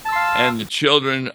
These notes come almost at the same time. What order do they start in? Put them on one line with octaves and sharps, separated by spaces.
A5 E6 C6 F5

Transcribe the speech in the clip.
and the children